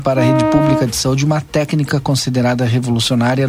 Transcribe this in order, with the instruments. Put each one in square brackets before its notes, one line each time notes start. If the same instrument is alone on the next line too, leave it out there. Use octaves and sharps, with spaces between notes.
[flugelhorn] D#4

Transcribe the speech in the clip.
para a rede pública de saúde uma técnica considerada revolucionária